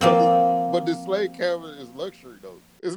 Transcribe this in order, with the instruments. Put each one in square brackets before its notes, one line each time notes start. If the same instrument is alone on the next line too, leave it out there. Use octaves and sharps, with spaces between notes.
[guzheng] F3 A#3 C4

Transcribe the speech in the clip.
But this, but the slave cabin is luxury though. It's